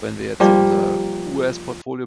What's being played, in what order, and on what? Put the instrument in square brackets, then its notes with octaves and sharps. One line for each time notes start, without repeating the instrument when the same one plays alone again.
[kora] F3 G3 A#3